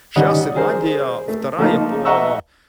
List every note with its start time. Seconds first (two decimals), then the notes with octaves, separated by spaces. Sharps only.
0.16 D#3 G3 C#4 D#5 F#5 D#6
0.56 G#4 A#4 C5
1.28 A3
1.58 F3 A3 A#3 D#4
2.05 D#5 E5 F#5 A#5 C#6 E6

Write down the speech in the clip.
Сейчас Ирландия вторая по